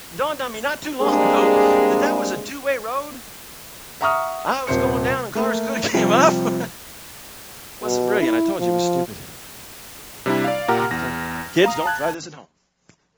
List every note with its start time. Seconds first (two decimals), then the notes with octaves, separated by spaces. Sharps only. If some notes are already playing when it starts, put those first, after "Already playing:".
1.01 G3 G#3 A#3 C4 D4 G#4
4.01 E5 F#5 A#5 C#6 D#6 F6
4.67 D#1 C3 C5 C#7
5.35 A3 A#3
5.94 C3 F3 G3
7.83 B2
8.21 E4
8.60 F3
10.26 C3 G3 D4 E4
10.44 D5 F5
10.68 A#2 G4 A#4 F#5 A#5 F6
10.91 E2 A#6
11.64 F5 A#5 D#6
11.86 A5 F#6 G#6